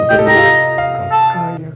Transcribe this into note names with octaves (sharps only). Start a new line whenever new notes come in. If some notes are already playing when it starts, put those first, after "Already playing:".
Already playing: D#5
G4 G5
A4
G4 A#5
F4
D#5
F5
A5